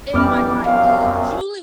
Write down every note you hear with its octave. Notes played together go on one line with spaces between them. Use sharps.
F2 E3 G3 B3 C#4 D6 F6
C2 F#2 C3 F5